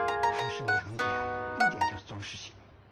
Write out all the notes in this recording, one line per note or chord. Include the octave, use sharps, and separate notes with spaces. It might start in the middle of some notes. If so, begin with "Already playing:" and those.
Already playing: A#3 F4 G#4
A#5
A#5
A#5
F#5
B3 D#4 F#4
F#5
A#5